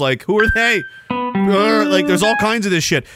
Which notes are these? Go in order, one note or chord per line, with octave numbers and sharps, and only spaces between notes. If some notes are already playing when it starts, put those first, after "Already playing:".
G6
B3
G3
D4
G#5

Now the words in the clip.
Like, who are they? Like, there's all kinds of this shit.